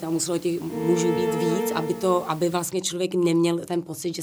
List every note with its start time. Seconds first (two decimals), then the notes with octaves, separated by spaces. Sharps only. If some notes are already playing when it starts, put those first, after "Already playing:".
0.71 A#3 A4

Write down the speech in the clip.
tam muselo těch mužů být víc, aby, to, aby vlastně člověk neměl ten pocit, že